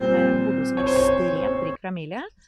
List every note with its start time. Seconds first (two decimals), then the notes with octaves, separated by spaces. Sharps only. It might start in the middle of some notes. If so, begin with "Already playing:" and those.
Already playing: A#2 G3 C4 C5
0.77 C#5
0.87 C5
0.96 C#5
1.36 C5